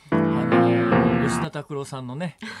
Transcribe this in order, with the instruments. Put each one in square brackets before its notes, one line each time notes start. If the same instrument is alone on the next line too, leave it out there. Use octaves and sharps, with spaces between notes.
[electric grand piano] G2 E3 A3
A#2 F3 C4 F4
E2 C3 F3 A#3